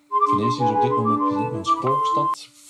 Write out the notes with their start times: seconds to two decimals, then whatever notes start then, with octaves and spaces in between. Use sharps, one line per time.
0.11 G#4 C6
0.20 D6
0.26 D4 C6
0.41 D4 C6
0.57 B4 G#5
0.72 G#4 G#5
0.88 D4 C6
1.04 D4 D6
1.19 B4 C6
1.35 A4 A5
1.50 E4
1.65 E4 D6
1.75 B5
1.81 C5 C6
1.96 A4
2.12 E4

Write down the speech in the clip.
Venetië is op dit moment een, spookstad.